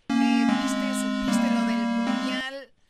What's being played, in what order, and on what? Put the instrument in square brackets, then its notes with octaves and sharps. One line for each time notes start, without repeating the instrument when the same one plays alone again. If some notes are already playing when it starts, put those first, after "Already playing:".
[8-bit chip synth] A#3 C#4
G#3 C4
G3 A#3
G#3 C4